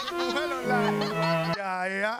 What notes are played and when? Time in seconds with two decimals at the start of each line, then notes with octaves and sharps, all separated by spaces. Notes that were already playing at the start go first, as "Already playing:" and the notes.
0.12 F4
0.63 D#3 G#3
1.14 E3 E5